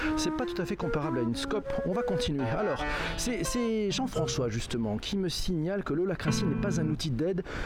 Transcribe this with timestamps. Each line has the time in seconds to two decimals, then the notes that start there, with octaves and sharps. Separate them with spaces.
0.02 D#4
0.40 F4
0.80 A#4
1.02 E4
1.32 C#4
1.64 C#5
1.92 B4
2.39 A2
2.58 B2
2.79 D3
3.00 E3
3.45 C5
3.90 C#3 F#3 G3
4.16 C2 C3 A#4
4.33 D#2 B2 D3
6.28 E2 B2 A3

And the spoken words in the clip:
c'est pas tout à fait comparable à une scope. On va continuer. Alors, c'est Jean-François justement qui me signale que l'holacratie n'est pas un outil d'aide